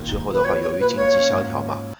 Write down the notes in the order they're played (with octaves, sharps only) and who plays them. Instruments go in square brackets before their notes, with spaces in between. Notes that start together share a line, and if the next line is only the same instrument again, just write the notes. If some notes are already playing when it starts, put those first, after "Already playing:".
Already playing: [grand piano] A#2 D#3
D#4
A#2
[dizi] B4
[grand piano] F#4 [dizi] C#5
[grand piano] B3 [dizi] C#5
[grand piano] A#2 [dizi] B4
[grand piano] F4 [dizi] C#5
[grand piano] C#4
G#2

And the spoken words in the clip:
之后的话，由于经济萧条嘛，